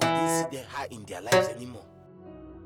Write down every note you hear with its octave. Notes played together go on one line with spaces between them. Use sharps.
E3
F#3